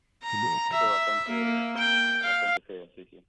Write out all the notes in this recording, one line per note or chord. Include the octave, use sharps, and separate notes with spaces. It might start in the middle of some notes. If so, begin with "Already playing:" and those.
A#5
E5
A#3
G5
F5